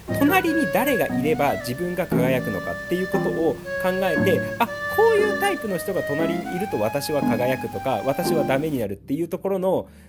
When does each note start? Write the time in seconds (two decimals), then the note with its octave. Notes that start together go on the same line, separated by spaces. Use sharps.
0.08 A2 E3 G3 C4 F4 D#5
0.21 C#5
0.28 A#4
0.34 B4
0.46 C#5
1.09 A#2 F#3 B3 D#5
1.22 F5
1.35 F#5
1.48 E5
1.61 D5
2.12 E3 A3 C#4 F#4 A#4
2.37 D5
3.13 E3 G3 C4 F4
3.65 C#5
4.15 A2 F#3 A3 D4 F4
4.66 D5
5.17 G#3 C#4 F#4 A#4
5.68 D#5
5.94 D#5
6.19 G#3 C#4 E4 G#4 E5
6.32 F5
6.45 F#5
6.57 G5
6.71 G#5
7.21 D3 F3 G#3 B3 D4
7.72 G5
8.23 D#3 G#3 B3 D4 F4